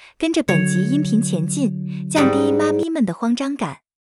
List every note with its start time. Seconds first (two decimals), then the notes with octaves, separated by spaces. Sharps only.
0.48 D3 F#3 C#5
2.16 G#2 G3 B4